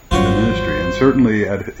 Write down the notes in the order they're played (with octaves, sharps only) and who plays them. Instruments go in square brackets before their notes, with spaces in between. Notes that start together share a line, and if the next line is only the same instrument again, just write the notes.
[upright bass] G#1 G3 [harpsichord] F4 F#4 C#5 [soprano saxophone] C5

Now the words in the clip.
in the ministry. And certainly at,